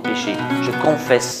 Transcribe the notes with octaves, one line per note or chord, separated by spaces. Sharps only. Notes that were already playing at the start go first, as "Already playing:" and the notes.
B2 B3
A#3 D#4
B2
C#4
F#3
B2 B3
A#3
B2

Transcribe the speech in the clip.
péchés. Je confesse